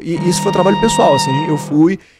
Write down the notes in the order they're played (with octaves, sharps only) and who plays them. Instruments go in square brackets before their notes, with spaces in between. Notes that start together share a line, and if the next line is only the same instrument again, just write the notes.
[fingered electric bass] D#3 G3 [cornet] A#5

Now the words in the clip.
E isso foi um trabalho pessoal. Assim, eu fui